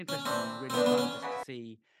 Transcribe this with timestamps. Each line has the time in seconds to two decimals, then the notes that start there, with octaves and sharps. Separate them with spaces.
0.09 C#4
0.25 C3 E3 A3 C4 D4
0.70 C4
0.74 C3 E3 A3 B3 D4
0.86 B3
0.98 C#4
1.22 C#3 F#3 B3 E4